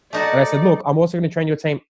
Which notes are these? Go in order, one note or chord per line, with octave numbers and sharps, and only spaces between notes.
A3 D#4 F#4 D5